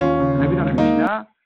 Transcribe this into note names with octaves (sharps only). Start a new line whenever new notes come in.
D#2 C#4 F4
C#3
D#2
G#3
G#3 A#3 D#4